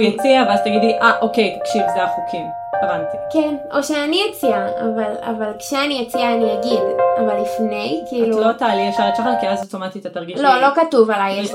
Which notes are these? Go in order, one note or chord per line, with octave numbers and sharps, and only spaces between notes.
D5 G5
F5
D5 G5
C5 F5
D5
F5
G5
F5 A#5
D5 G5
C5 F5
C5 F5
A#4 D5
G4 C5
C5 F5
F5 A#5
F5 A#5
D5 G5